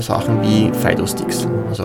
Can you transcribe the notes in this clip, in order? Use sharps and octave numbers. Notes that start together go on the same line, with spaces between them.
C4
F3 D4
G3
C3 B3
B2 A3
B2 G3
F3
E3
F3
A2 E3